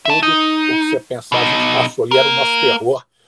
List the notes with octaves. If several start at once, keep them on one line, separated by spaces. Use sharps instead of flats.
E5 A5
D#4
B2 D#4
A#3 A#4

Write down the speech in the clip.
tudo o que você pensar, a gente passou ali, era o nosso terror